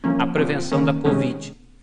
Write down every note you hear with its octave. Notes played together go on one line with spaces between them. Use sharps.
F3 A#3 C#4
A#2 F3 C4
D#3 A#3 C#4
C3 D#3 G#3 C#4